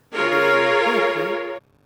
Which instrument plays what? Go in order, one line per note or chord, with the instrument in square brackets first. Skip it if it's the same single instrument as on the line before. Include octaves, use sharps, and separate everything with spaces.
[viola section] F4 G#4 A#4 C#5